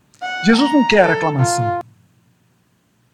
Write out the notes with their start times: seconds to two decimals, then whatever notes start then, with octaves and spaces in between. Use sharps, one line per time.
0.22 F#5
0.57 A#5
1.01 A4
1.39 F4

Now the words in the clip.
Jesus não quer aclamação.